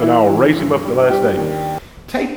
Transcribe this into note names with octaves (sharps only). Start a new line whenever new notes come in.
E3 E4
E3
G2
G3
G3 G4
D#2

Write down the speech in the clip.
and I will raise him up at the last day. Take